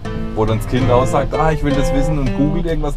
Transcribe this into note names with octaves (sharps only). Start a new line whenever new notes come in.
E3 A3
G2 C3
D#2 A2 F3
A4
E3 C4
G3